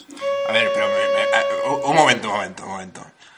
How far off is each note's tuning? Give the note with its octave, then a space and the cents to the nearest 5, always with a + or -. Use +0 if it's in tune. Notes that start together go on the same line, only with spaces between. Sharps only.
C#5 +10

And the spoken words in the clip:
A ver, pero me- un momento, un momento, un momento.